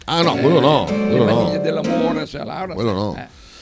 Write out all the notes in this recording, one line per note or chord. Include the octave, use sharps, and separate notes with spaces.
A#2 D3 C#4 F4 F#4
F#3 G#3 A4 C5 D5
A#3 C4 C#4 D#4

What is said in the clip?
Ah, no, quello no, quello le no. maniglie dell'amore, cioè, Laura, Quello no.